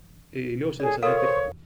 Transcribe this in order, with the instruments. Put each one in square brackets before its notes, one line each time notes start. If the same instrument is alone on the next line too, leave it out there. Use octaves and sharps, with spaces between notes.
[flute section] G#4 A4 C#5 [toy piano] D5
[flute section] F4 D#6 [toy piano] A4 A#4 F5 [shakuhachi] C#5
[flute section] C5 C#6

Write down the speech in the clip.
í ljósið þess að þetta er,